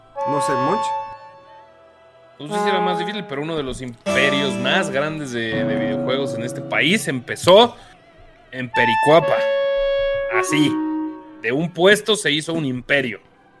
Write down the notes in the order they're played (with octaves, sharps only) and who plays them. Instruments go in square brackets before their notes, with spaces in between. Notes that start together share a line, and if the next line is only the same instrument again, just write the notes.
[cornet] C#5 [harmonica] A5
[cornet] G#3
[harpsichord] G3 D4 E4 D5 E5
[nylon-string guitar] C#3 E3 B3 D#4
[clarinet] A5
C#5
F#4
D#4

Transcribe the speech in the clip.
No sé, Monch. No sé si era más difícil, pero uno de los imperios más grandes de, de videojuegos en este país empezó en Pericuapa. Así. De un puesto se hizo un imperio.